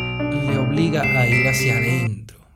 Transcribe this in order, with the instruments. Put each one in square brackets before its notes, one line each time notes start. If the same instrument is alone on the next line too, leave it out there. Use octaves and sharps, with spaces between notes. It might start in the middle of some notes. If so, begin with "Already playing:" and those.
Already playing: [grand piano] B1 [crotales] D7 F7
[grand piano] D4
A2
G#3
[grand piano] C2 [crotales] C7 E7
[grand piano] C2 [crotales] B6 D7
[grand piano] C3 [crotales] C7 E7
[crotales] B6 D7
[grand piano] F3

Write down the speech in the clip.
le obliga a ir hacia adentro